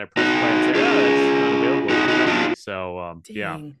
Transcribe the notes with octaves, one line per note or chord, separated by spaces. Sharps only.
D#4 F#4
F4 G#4
D#4 F#4
D#4 F#4
D4 F4